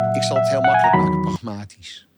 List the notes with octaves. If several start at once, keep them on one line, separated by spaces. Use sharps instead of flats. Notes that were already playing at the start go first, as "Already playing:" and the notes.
Already playing: A#2 F#3 E5 F#5
E5
F#5
G#5
A#5
E2 D#3 F#3 B5